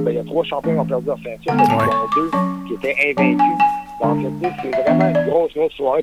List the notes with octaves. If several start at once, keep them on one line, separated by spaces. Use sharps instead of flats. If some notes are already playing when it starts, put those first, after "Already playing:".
Already playing: E3 A3 D4 G#4
E3 A3 C#4
D3 G#3 B3 F#5
G#5
A5
C#6
C#6
D6
F#3 C#4 C#6
F#3 B3 D4 A5
G#5
G#5
D3 G#3 D4
F#5
F#5
E5
E3 B3 D4 E5
E5
D5